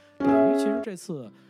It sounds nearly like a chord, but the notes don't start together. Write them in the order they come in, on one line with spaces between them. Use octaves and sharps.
C#4 G#4 E5